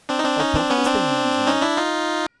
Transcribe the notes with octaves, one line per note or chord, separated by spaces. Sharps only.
C4 D4
D#4
C4 D4
C#4 D#4
C4 D4
B3 C#4
C4 D4
C#4 D#4
D4 E4
D#4 F4